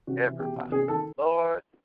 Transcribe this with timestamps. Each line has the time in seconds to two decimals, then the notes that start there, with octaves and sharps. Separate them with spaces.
0.07 C3 F#4
0.23 E3
0.40 B2 G4
0.56 B2
0.72 C3 G#4
0.88 D#3 A4